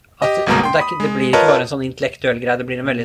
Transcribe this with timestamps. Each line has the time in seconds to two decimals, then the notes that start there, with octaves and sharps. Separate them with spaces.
0.22 G4 D#5
0.47 G1 C2 B2 G#3 A#3 A#5
0.63 G5 C6
0.80 B5 D#6
1.00 G#3
1.33 F4 A#4 B4 C#5 D#5 A5